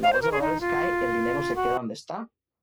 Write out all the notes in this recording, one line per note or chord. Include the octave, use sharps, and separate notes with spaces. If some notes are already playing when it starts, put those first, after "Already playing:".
F5
C5
A#4
G#4
D#4
F4
F#4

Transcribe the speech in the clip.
La bolsa de valores cae, el dinero se queda donde está.